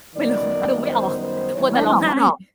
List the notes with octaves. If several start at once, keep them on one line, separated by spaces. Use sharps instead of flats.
F#2 D#3 G3 B3 D5
C5
C5
C3 E3 G3 C#5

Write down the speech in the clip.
ไม่รู้ดูไม่ออกมัวแต่ร้องไห้ไม่หรอก